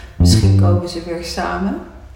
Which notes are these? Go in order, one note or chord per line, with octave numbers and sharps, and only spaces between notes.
F2
A2
G2